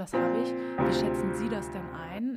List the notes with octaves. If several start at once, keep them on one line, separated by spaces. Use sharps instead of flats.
A#2 F3 C4
D2 C3 F3 C4 F4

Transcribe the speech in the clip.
das habe ich. Wie schätzen Sie das denn ein?